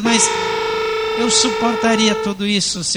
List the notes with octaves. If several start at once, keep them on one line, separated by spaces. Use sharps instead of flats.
A4 A#4